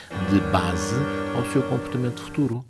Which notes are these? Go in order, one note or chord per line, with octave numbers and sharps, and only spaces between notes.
E2 G2 G3 D4 A#4 C#5 G5